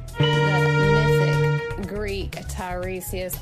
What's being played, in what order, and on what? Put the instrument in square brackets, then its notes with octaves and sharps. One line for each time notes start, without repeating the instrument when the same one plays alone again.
[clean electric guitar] D3 B5 [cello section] A#4